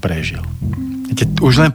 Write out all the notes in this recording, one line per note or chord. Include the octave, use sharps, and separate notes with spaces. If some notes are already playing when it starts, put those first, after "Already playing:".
E1
E1
C#2 F#2 A2
C4
A1 D#3 G3
B1 A#3 C4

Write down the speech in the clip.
prežil. Už len